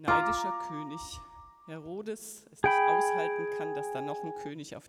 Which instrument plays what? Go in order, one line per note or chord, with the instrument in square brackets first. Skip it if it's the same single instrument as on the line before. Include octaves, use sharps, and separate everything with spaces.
[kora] F4 [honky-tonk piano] A#5 D6
[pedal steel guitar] G#4 G5 B5